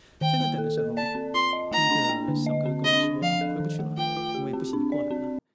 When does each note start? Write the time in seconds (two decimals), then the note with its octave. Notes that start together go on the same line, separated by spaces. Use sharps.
0.21 D#3 G5
0.40 A#3
0.58 A4
0.78 A4
0.97 D5 A5
1.15 C4
1.34 F4 C6
1.53 D#5
1.71 A3 A#5
1.91 D4
2.09 A#3
2.28 D3
2.46 D#5
2.66 C4
2.84 D4 D#5
3.03 D4
3.22 F3 F5
3.41 A4
3.60 D#3
3.79 A3
3.98 F4 G5
4.16 F4
4.35 G4
4.53 C4
4.73 D4
4.92 D5
5.11 C4